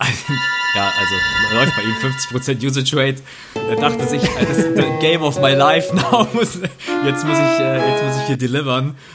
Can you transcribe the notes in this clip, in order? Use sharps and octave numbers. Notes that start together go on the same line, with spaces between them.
B5 F6 A6
A4
A#3
B3
E3
D#3
F#3
B2
D4 F4
E4
G#3 G#5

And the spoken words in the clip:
ja, also läuft bei ihm 50% Usage Rate. Er dachte sich, äh, das ist the game of my life now. jetzt muss ich, äh, jetzt muss ich hier delivern.